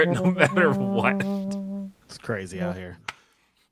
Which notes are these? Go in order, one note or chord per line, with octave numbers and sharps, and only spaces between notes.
F3
F#3
F#3
G3
F#3
F3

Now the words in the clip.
it no matter what. It's crazy out here.